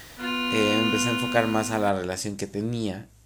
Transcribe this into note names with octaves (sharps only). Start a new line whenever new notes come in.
B3 F4